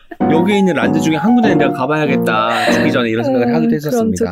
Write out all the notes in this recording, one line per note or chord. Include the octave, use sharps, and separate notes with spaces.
G#2 F#3 B3 F4 F#5
A#5
G#5
G#2 F#3 B3
G#5
F#5
D3 F#3 A#3 F4 F5
F5
A#2 F3 A#3
D#5
A#2 F#3 B3 D#4 D5